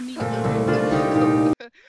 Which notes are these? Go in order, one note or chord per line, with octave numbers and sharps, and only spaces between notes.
A#2 A3 C4
C2 A3 C4
C2 D4 F4
C2 D#4 G4
A#2 D#4 G4